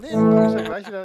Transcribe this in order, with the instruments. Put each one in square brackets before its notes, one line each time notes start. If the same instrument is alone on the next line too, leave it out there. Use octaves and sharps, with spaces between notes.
[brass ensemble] A2 E3 A3